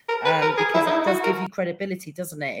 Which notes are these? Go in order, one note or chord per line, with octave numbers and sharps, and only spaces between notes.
A#4
B4
A#4
G#4
E4
D#4
E4
F#4
A#4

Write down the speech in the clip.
um, because that does give you credibility, doesn't it?